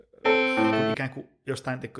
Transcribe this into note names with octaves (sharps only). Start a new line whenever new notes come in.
C4 A4
A2
C4
A3